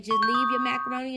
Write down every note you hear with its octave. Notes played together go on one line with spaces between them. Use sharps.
C#6
G6
D#6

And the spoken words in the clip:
just leave your macaroni